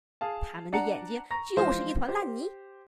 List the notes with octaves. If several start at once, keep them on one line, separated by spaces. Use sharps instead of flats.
G#4 F5 A5
D4 D5 F#5 A5 A#5 C#7
A#5 C#6 A#6
E3 F3 G#3 F4 C5
G4 C5